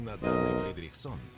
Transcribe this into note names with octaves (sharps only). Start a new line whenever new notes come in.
B1 C4 A#4 D#5